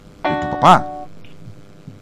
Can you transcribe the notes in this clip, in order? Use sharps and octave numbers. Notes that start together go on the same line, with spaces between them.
D4 F#4